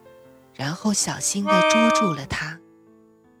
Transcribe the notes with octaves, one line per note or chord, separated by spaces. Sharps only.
D#4 D6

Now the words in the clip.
然后小心地捉住了它。